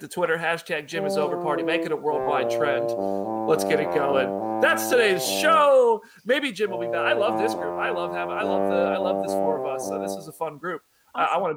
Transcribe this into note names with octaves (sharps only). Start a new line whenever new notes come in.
G3
F3
E3
C3
A#2
G2
A2
G2
F2
G2
A2
A2
C3
G2
A#2
A2
F2
G2
G2
G2
C3
G2